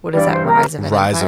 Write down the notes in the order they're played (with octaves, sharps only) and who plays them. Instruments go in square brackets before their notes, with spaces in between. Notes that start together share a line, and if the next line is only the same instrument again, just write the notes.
[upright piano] G2 E3 G3 [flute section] D5
[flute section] C5
[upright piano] C3 G3 A#3 [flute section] A#4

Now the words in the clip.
What is that? Rise of an Rise Empire?